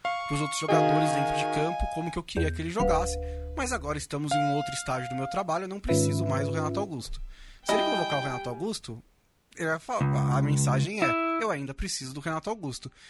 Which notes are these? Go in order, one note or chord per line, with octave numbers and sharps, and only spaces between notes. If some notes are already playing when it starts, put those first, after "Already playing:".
F5 C#6
D#3 F#4 G#4 D#5 F5 G#5
E2 G6
D#1 D2 B4 F5
F5
G#2 D#3 C#4 F4 B4 E5
G3 E4 D#5 G5 G#5
C#2
E4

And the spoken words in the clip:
pros outros jogadores dentro de campo como que eu queria que ele jogasse. Mas agora estamos em um outro estágio do meu trabalho, eu não preciso mais do Renato Augusto. Se ele convocar o Renato Augusto, a mensagem é: eu ainda preciso do Renato Augusto.